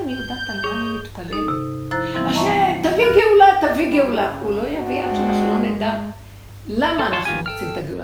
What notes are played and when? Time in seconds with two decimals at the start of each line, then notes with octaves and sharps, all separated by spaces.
0.11 G6
0.64 G#4 C#5 D#5 C#6
1.28 D#4 A4
1.48 C3
1.91 F3 E4 C5 A#5 F#6 A6
2.15 E3 F3 G3 B3 C4 E4
2.33 D#5 E5 A5 A#5 C6 C#6
3.02 G2 F3 F#4 F6
3.89 F2 A2 G3
4.29 C#3
4.76 C4 D4 F#4
5.08 G#3
6.99 A4
7.12 F4 C#5 A5 C6
7.25 D#3 F4 G4 G#5
7.46 A4 G5 F6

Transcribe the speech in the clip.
אני יודעת על מה אני מתפללת. השם, תביא גאולה, תביא גאולה. הוא לא יביא עד שאנחנו לא נדע למה אנחנו רוצים את הגאולה.